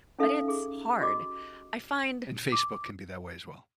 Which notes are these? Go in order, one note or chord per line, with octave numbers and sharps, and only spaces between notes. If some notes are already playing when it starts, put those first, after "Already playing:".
C#4 D#4 A4 E5 F5
G#4
F#4 G4 D#5 D6
D6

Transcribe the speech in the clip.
but it's hard. I find And Facebook can be that way as well.